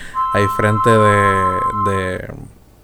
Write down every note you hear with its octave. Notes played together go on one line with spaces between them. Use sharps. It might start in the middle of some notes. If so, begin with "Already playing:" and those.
C6 E6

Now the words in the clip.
ahí frente de, de